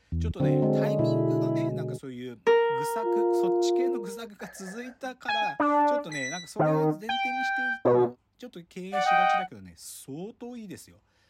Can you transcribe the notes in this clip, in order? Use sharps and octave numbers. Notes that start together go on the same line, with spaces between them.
E2
D3 F#3 C4
G#3
B2 E4
A#4
F4
G#5
D4
B6
D#3
G5
B2
D5 F#5
D#5 G5